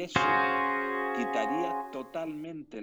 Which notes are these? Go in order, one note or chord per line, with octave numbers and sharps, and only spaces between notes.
C#4 F#4 G#4 C5 F5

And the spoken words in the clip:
eso quitaría totalmente